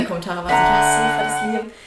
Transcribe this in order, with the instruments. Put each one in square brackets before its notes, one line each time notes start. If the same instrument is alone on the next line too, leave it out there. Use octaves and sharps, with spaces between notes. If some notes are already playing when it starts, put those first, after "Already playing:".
[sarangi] D3 [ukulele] E5 A#5 [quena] F#5